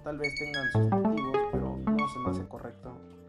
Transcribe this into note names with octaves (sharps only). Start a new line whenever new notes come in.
C#7
C#7
G#6
A2
G3
A3
C#6
G#4
C2
A3
C#6
F#2